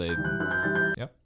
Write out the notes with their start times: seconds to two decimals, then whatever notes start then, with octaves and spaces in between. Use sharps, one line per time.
0.09 G6
0.17 E3 G3
0.25 F#6
0.40 F#2 F#6
0.51 G6
0.63 E3 G3 A6
0.75 G6